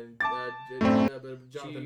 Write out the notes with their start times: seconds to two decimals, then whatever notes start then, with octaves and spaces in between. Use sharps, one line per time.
0.20 A5 D6 A6
0.81 F#2 A2 A3 C4 D4